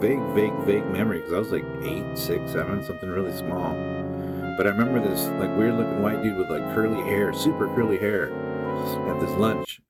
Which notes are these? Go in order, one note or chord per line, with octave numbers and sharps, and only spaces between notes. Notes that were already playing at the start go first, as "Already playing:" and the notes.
Already playing: C#3 E3 A3 C4
B4
A#4
D2 C3 E3
D#5
F2 C#3 F#3
D#5
F5
C#3 F3 A3 C#4 D#5
E5
F5
F#2 D#3 G#3 C4 E5
B4
A#4
F#2 D3 F#3 A3 C4
B4
C5